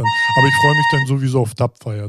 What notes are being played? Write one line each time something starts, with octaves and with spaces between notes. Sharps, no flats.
A#5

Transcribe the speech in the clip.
dann. Aber ich freue mich dann sowieso auf Dubfire.